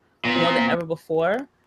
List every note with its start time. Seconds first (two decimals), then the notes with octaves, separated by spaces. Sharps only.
0.24 A#2 B3
0.36 C4
0.46 B3
0.58 A#3